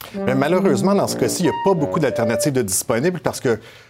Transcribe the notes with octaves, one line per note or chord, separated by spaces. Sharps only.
G3
G3
A#1
A#5
F#2
D5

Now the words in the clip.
Mais malheureusement, dans ce cas-ci, il n'y a pas beaucoup d'alternatives de disponibles parce que